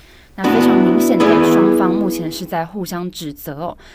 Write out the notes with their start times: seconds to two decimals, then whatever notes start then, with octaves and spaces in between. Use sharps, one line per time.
0.44 B3 D4 E4 F#4
1.20 B3 E4 G#4 B4 D5